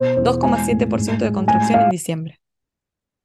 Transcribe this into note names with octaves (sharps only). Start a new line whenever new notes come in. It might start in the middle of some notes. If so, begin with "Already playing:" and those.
Already playing: B2 C5
E2 C5
G#3 G#5
A2
G#2
G#3
A2 G#5
A2 F5